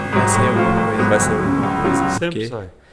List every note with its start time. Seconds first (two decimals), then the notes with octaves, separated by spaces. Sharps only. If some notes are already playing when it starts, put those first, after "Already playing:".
Already playing: G#1
0.13 G#2 F#3
0.34 A2
0.56 F3 A3 F4
0.77 G#1
0.99 G#2 F#3 B3
1.20 D2
1.41 C#3 F#3
1.63 C#2
1.84 C#3 F#3 B3 F4